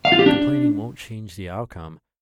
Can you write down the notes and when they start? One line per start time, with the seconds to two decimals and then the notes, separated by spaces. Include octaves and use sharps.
0.05 F5
0.12 F4
0.19 G4
0.26 D4